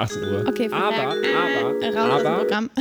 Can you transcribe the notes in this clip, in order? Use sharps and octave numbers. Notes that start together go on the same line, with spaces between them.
G#3 D#4 F#4 G#4
F#4
G#4
F#4 A#4
A#3 D4 F4 G#4 B4
G#4
G#4
B4
F#4 A#4